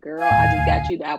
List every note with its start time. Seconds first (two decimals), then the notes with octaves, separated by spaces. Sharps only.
0.19 F5 G#5
0.31 D#2 A2
0.58 D2
0.71 C#2